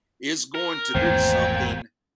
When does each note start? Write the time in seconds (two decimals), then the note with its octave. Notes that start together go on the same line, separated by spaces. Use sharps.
0.55 A#4
0.94 G#1 E2 A#2 A3 C4 G5